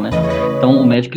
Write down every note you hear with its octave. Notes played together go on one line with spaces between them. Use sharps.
E2 C#3 E3 A3 B4 D#5
C#5
B4 D#5